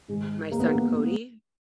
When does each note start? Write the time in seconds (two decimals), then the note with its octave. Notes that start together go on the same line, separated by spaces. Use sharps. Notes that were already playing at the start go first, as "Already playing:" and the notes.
0.08 G#2 D#3 G#3
0.52 A#3
0.60 B3
0.68 A#3